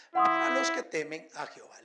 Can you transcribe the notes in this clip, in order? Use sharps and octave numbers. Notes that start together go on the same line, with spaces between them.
E4 F#5 C6 D#6